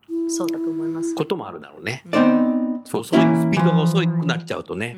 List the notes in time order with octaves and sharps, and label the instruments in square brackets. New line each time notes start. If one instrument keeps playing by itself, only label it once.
[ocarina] E4
[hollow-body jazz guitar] B3 C4 D#4 C5 D5
E3 A#3 C#4 E4
E3 F3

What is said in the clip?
そうだと思います。こともあるだろうね。うん遅い、スピードが遅くなっちゃうとね。